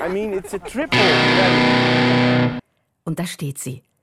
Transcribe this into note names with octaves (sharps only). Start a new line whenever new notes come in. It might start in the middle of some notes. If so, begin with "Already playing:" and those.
B2 D#3